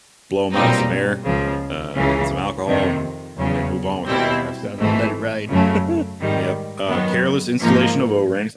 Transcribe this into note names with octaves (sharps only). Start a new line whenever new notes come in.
B1 A#2 G3 C4 D#4
C#2 C#3 F3
C#2 C#3 E3
F2 C3 D#3
E2 C#3 F#3
B2 G3 C4 E4
G#1 G#2 E3 A3
F#2 C#3 F#3 A3
G#2 D#3 G3
F#2 D#3 F#3 B3
G#2 F3 A#3 D#4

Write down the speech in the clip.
blow them out some air uh, and some alcohol, and and move on with our lives. Let it ride. Yep. Uh, careless installation of O rings.